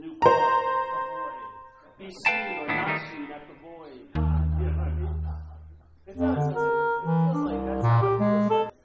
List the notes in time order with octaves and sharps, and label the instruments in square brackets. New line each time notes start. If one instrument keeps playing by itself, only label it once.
[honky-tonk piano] C5 A#5
[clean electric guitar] B4 F5 G5 A5
D#2 A2 E3 B3 D4
D#3 G3 A3 D#4
[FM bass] D#2
[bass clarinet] F2
D3
A#4
E3
D4
C2
A#2
G4
G#3
A4